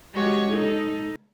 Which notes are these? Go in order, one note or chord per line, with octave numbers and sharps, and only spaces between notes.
G#3 F#4 G4 C#5 D#5
D#4 A4